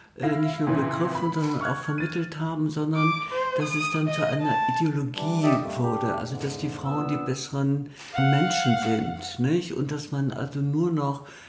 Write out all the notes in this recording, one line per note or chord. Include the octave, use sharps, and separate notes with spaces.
E4 F5 A#6
F2 A#2 C#3 E3
B5
C#6 F6 F#6 G#6
A6 D#7
D6
C5
D#6
D#5
A5
E3 G3 D4
D4 G4 D#5 E5 A5
G3 A3 A#3
D4 G4
E2 G#2 D3
A#2 B3 E6
F5 F#5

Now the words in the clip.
äh, nicht nur begriffen, sondern auch vermittelt haben, sondern dass es dann zu einer Ideologie wurde, also dass die Frauen die besseren Menschen sind, nicht? Und dass man also nur noch